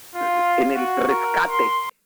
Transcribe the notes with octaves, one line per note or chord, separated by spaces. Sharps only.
F4
F#4
A#4
C6